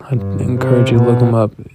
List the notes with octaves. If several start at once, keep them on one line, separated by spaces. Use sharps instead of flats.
G2
C3
B2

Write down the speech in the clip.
I encourage you to look him up.